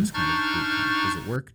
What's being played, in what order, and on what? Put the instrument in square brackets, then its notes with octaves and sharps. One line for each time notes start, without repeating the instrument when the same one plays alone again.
[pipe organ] D4 D#4 C#6 F6 G6 A6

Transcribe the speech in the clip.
this kind of boot camp? Does it work?